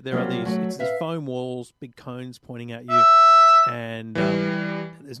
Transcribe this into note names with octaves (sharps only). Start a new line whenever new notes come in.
C3 F#3 G3 A#3 C4 F4
F#3 A3 F#4
B4 E5 F5
E5
E3 G3